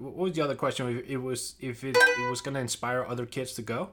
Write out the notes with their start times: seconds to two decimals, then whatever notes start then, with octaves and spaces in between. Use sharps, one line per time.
1.94 B4
2.00 G5
2.06 B4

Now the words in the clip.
What was the other question? It was if it it was going to inspire other kids to go.